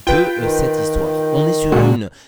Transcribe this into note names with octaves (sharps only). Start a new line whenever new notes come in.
F4 B4 G5 D7
D#3
A#2 D3 G#3 F#4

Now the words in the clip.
peu euh, cette histoire. On est sur une